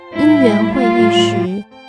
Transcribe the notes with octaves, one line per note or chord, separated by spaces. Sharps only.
A2 G3 E4
F4